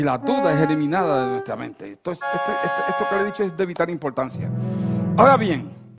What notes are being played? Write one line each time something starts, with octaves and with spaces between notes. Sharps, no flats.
C#4
G4
C#5 F5 G#5
G#2 B2 E3 F#3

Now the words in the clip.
la duda es eliminada de nuestra mente. Este, este, esto que le he dicho es de vital importancia. Ahora bien,